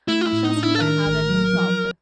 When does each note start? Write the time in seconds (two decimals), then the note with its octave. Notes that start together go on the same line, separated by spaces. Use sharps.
0.08 A3 E4
0.21 F4
0.26 E4
0.32 A2
0.44 D#4
0.56 D4
0.63 E4
0.75 A4
0.80 D#3 A#4
1.05 A1
1.29 F#3
1.53 F3